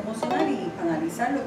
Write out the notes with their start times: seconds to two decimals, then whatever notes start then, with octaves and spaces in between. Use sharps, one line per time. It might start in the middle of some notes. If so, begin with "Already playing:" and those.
0.23 D#4
0.31 F#4
0.39 G4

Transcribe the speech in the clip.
emocional y analizar lo